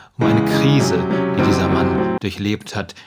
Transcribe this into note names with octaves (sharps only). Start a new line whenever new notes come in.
E2 C#3 E3 G#3
E2 C#3 E3 G#3
C3 F#3 C#4
C3 F#3 C#4
F#1 E2 C3 F#3 C4
F#1 E2 C3 F#3 C4
A2 F#3 C4